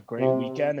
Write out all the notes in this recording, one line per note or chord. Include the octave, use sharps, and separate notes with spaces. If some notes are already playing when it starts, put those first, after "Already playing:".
C3